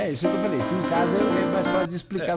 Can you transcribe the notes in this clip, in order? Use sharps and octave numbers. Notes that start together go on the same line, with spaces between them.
F3 C4 D#4
A2 C4 D#4
C4
A2 A#3 D4
C4
F3 A#3 D4
F3 D4 F4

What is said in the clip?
É isso que eu falei. Se em casa é, é mais fácil de explicar é.